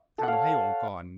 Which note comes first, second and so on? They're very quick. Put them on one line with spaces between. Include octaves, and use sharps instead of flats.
A4 F#5 F5 C#5